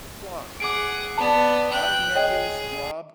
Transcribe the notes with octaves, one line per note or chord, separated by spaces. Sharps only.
G#4 F#5 D6 D7
B3 D5 A5
G5 F#6
G#4 C#5 D#5 G5